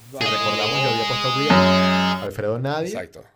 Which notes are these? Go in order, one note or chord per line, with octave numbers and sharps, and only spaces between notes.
G#4 D#5
F#2